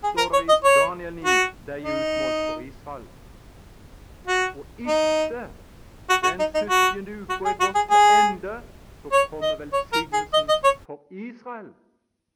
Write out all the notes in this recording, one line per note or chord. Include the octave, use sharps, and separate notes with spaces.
G#4
A#4
C#5
D#5
C#5
F#4
D#4
F#4
D#4
F#4
F#4
D#4
D#4
F#4
F#4
G#4
F#4
G#4
G#4
C#5
D#5
C#5
A#4
G#4
D#5
D#5
C#5